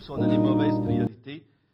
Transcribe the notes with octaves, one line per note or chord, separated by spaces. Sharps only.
A#2 G3 A#3 D4 D#4 F#4
A#2 G3 A#3 D4 F#4